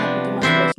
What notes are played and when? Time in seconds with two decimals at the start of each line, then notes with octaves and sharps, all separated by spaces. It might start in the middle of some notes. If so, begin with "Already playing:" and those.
Already playing: C3 F3 B3 D4
0.42 C3 E3 B3 D4 C5 E5